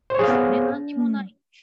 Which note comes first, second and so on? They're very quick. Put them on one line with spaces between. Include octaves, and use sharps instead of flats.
C5 C#5 G#4 F5 B3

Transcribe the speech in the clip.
ですよね。何にもない、